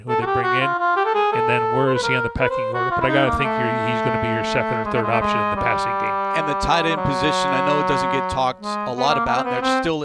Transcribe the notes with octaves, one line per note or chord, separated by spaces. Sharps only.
A4
F#4
G4
F#4
F4
F4
G4
A4
G#4
A4
C5
B4
A#4
B4
C5
F#4
F4
E4
D#4
A#3
A#3
A3
G#3
A3
G#3
A3
G#3
G3
G3
F#3
G#3
B3
A#3
A#3
C4
B3
C4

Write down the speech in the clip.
who they bring in, and then where is he on the pecking order? But I got to think he's going to be your second or third option in the passing game. And the tight end position, I know it doesn't get talked a lot about, and there still